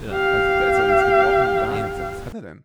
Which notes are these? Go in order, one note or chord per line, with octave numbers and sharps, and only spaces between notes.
G4 F5